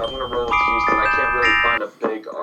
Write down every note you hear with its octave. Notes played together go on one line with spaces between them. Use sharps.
G7
G#5 B5 D6 D#6 C7 D7
D#6 A6
G6 E7
E6 A6 A#6 C7 D7 F7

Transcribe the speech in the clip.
I'm gonna roll with Houston. I can't really find a big.